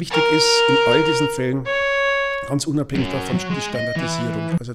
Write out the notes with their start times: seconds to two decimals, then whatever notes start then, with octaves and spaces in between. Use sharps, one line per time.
0.11 A#4
1.66 C#5
2.95 F#2
3.32 F#3
3.50 G#3
3.75 D#5
3.96 E3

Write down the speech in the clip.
wichtig ist in all diesen Fällen, ganz unabhängig davon, die Standardisierung. Also,